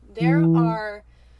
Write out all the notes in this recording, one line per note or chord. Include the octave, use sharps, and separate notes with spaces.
E3